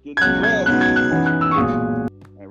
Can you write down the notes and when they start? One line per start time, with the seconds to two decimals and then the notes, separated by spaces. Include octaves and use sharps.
0.17 G#6
0.21 C#2 B2 F#3 F#6
0.43 G#6
0.66 C#2 B2 F#3 B3 D#4 F#6
0.81 G#6
0.96 F#6
1.11 F#2 E3 B3 D#4
1.26 F#6
1.41 E6
1.51 C#6
1.56 B1 A#2 G#3 D#6